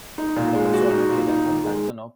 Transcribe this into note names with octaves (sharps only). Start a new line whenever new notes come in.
D#4
A#2
G#3
F#4
D#4
A#2
D#4
D#3
G#3